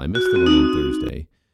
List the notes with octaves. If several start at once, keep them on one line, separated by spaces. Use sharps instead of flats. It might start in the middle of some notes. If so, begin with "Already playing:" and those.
F#4
F#4
C4
D#4